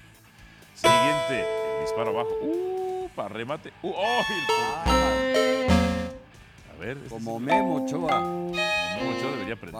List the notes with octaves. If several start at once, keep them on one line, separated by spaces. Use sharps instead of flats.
E4 B4
A4
A5 C#6
A4 A#5
B1 C4 A#5 E6
A4 D#5
E2 F#3 A#3
C4 E5 A5
F3 G5 D#6
D#5 G#5
A#2 C4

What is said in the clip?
Siguiente, el disparo abajo. Uh, para remate. Uh, ¡Oh! el portero. A ver. este Como sí- Memo Ochoa. Como Memo Ochoa debería aprender.